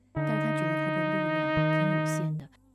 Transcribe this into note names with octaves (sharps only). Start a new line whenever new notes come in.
D3 D#4
D#3